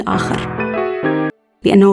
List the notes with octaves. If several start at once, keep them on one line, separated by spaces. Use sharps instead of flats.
E2 G#2 B2
A3 G4 B4 A6 D#7
F#4 G#4 E5
D#3 C4 D#4 G4 A#4 G#6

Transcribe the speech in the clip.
آخر. لأنه